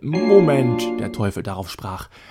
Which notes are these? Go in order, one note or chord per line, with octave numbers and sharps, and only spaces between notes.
F#3 A#3 D4 F4 G#5 C7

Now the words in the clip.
Moment, der Teufel darauf sprach,